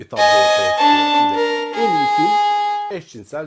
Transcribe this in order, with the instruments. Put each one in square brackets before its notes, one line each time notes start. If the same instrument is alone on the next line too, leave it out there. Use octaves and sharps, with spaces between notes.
[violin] D#5 G#5
D4 A5
A#4
G#4